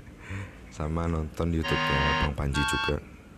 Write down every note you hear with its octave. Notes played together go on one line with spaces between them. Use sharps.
D#3 B3 C#5 A#5 C6 A#6
A5 C#6 F6 G6